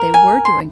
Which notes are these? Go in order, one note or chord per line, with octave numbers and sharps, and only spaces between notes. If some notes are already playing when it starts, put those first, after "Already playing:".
Already playing: A#4
G#5
C6